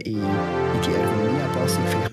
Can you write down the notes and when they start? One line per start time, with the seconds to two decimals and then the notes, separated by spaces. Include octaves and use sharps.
0.12 F2 D3 F3 G4
0.48 F2 C3 F3 A4
0.83 G2 F3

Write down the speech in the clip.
in in die Ergonomieanpassung vielleicht